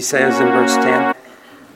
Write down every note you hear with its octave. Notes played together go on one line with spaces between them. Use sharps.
A#3 C#4 F#4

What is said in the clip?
says in verse 10.